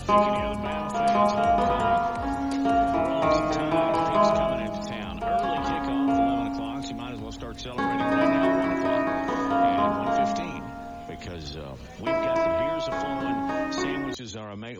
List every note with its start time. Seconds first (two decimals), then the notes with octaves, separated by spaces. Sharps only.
0.09 G#3
0.65 B3
0.94 A#3
1.15 G#3
1.37 A#3
1.58 B3
1.70 B3
1.80 A#3
2.22 C#4
2.65 A#3
2.94 E3
3.22 D#3
3.51 D#3
3.71 E3
3.94 E3
4.14 G#3
5.21 A#3
5.43 C#4
5.57 B3
5.64 C#4
6.08 A#3
7.78 C#4
8.00 D#4
8.12 D#4
8.21 E4
8.43 F#4
8.64 E4
8.85 D#4
9.07 C#4
9.28 B3
9.50 A#3
9.78 G#3
10.06 A#3
12.06 E4
12.36 E4
12.92 C#4
13.20 C#4
13.49 D#4
13.78 F#4